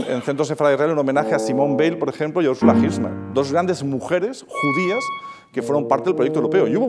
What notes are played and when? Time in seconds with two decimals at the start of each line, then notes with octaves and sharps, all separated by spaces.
1.16 A2
2.61 G2 A#2 A#3
4.54 C#6
5.55 A#2
6.07 D#3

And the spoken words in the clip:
en Centro Sefra de Israel un homenaje a Simone Weil, por ejemplo, y a Ursula Hirschman, dos grandes mujeres judías que fueron parte del proyecto europeo. Y hubo